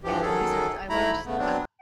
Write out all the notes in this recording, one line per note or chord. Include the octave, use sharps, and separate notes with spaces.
G2 E3 F3 G4
F#2 D#3 F#3 G#4 A4
G#2 A3 E4 A#5 B5
C#3 A3 B3
F#3 B3 C4 D4